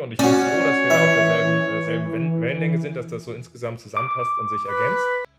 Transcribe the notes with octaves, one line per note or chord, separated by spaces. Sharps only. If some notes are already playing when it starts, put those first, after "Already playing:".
C#4 F#4 C#5 D5
E3 E5
D6
B4